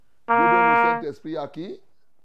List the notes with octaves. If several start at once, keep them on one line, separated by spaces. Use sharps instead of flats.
A#3